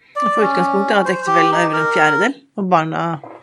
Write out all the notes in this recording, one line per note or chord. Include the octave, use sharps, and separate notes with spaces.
D5
C#4
C5
G4
D#4
A#4